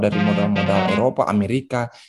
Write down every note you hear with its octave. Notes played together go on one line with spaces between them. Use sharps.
F3
F3
F3
F#3
G#3